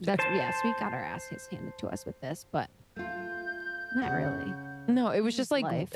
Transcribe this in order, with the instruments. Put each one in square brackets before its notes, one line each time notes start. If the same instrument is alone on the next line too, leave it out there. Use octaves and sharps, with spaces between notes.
[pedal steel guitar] C5 A5
[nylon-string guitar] A3 F4 [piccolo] G6
[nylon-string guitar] C#3 F#5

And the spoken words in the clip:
That's yes, we got our ass handed to us with this, but not really. No, it was just like Life.